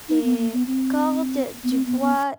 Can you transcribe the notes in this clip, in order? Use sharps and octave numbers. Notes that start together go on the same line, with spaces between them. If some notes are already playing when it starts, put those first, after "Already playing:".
D#4
B3
A#3
B3
C4
B3
C4
B3
B3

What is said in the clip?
des cordes, du bois